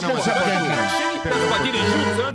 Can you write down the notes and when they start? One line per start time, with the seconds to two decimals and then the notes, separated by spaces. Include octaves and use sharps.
0.19 F#5 G5 D6
0.71 E4 D5 G5 B5
1.30 F2 A4 B5 F#6 G6
1.73 G2 G#3 A#4 B5 F#6